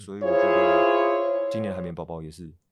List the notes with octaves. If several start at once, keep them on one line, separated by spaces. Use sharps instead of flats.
E4 F4 G#4 C5 C#5